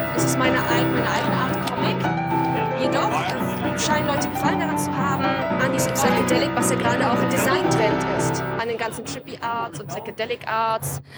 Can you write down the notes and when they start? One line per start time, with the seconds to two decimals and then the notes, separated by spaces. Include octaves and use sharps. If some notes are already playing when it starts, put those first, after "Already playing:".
Already playing: C2 E5
0.17 C3 E3
0.44 C2
0.70 C3 E3
0.97 C2
1.23 C3 F#3
1.50 C2
1.77 C3 F#3
2.04 E2 F#5
2.17 G5
2.30 C3 E3 A5
2.44 G5
2.57 E2 A4
2.71 C5
2.84 C3 E3 D5
2.97 E5
3.11 C2
3.37 B2 F#3
3.64 C2
3.90 B2 F#3
4.17 G2 F#5
4.35 G5
4.44 D3 F#3
4.53 G5
4.71 G2 A5
4.97 D3 F#3
5.23 C2 G5
5.41 E5
5.50 B2 F#3
5.59 C5
5.77 C2 C5
6.04 B2 F#3 B4
6.30 C2 E4
6.57 B2 F#3
6.85 C2
7.11 B2 F#3
7.37 C2
7.51 F#4
7.64 C3 E3 G4
7.78 A4
7.91 C2
8.18 C3 E3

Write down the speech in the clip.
Es ist meine, eig meine eigene Art Comic. Jedoch äh, scheinen Leute Gefallen daran zu haben, an diesem Psychedelic, was ja gerade auch ein Designtrend ist. An den ganzen Trippy Arts und Psychedelic Arts.